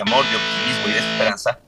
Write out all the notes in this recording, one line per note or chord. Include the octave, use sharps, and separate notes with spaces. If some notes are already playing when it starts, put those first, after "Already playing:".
A3 B4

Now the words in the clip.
amor, de optimismo y de esperanza,